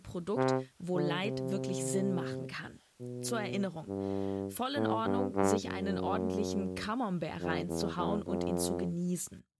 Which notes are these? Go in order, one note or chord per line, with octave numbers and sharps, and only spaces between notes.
C3
D3
C3
B2
G2
A2
G2
G2
F#2
F2
E2
E2
F2